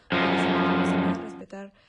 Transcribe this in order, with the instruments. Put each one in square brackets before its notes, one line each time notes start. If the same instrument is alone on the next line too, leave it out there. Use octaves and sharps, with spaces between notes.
[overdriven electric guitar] F#2 F3